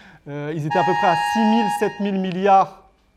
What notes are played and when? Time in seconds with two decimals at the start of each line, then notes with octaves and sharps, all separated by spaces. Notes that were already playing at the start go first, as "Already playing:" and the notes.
0.70 G#5 A#5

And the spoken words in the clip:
euh, ils étaient à peu près à 6 000, 7 000 milliards